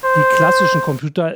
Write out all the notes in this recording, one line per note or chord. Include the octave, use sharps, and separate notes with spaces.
C5